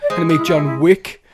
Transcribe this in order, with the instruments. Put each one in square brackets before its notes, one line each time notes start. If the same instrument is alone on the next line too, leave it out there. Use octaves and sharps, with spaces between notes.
[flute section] D5
[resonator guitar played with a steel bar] G#3 [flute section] C5
[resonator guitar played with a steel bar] G#3
[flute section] E4
F4
[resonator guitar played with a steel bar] G#3 [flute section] E4
[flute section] E4